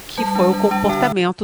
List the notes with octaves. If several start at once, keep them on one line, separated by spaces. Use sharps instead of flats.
G3 A5
D4
G3
D4
D3 G5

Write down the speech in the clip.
que foi o comportamento